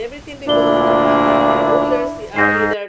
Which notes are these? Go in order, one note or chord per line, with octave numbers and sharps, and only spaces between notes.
D2 A#2 D4 E4 D5 G7
G#2 D#4 G6 A#6 C7